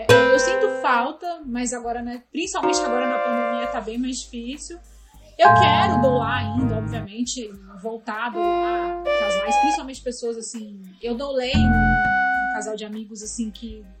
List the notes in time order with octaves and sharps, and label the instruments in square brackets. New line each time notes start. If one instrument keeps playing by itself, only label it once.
[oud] C4 B4
[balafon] D#4 F#4 A#5 [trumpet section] C5 D5 [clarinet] F5
[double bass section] F#2 A#2 A3 [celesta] F5 C6 G6 [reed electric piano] G#5
[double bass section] C#3
G2
A1 D#3
[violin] F4
D5
G#5
[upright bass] E1 A3 [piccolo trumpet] F#5
[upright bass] C4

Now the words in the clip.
É, é, eu sinto falta, mas agora, né? Principalmente agora na pandemia tá bem mais difícil. Eu quero doular ainda, obviamente, voltar a doular casais, principalmente pessoas assim. Eu doulei um, um, um casal de amigos assim que,